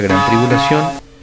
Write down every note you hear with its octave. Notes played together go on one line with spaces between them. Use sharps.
C#3
C#3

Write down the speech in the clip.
gran tribulación.